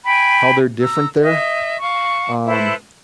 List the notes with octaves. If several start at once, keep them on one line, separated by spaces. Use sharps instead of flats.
G5 G#5 B5
A#5 E6
D#5 E5
F5 C#6
E4 A4 B4 C5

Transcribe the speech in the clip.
how they're different there? Um,